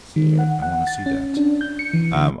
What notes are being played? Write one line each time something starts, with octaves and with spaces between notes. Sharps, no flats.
D#3
F#5
F#5
A6
C#4
D4
G6
C#7
E3
D3